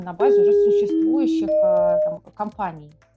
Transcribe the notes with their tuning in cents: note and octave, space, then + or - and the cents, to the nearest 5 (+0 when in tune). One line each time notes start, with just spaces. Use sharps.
G#4 -30
E4 -35
D#5 -25